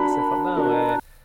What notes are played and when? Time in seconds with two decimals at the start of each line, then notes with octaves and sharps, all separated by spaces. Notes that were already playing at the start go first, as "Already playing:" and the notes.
Already playing: D4 F#4 A#4 B5
0.56 D4 F#4 A#4